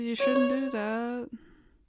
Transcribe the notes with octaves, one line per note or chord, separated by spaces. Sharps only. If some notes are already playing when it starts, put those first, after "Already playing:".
C#5